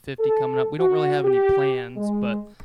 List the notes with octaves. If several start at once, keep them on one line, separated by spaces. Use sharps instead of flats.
A4
F#4
G4
G#3